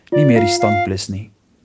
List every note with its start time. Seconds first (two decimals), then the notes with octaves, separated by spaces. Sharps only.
0.12 F4 D5
0.35 F4 F5
0.59 F5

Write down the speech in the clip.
nie meer die stank blus nie.